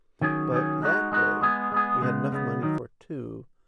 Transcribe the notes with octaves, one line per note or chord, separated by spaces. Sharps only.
D#3 F#3 C#4 G#4
D#3 F#3 C#4 G#4
G#3 D#4 F#4
G#3 D#4 F#4
G#3 B3 G#4
G#3 B3 G#4
C#3 G#3 B3
C#3 G#3 B3
D#3 F#3 D#4